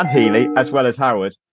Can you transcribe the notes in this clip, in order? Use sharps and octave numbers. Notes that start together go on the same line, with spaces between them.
F#5
D4
A#4